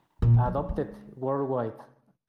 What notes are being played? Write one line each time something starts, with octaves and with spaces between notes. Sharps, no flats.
A#2
D#3
F#3
F3
G#3